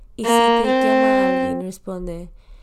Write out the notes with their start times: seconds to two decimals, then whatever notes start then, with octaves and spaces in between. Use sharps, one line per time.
0.24 A#3
0.66 C4